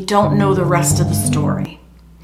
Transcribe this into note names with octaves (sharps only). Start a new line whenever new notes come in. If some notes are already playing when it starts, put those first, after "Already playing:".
G2 D3
D3
G2 D#3
G#3
D3 B3
G3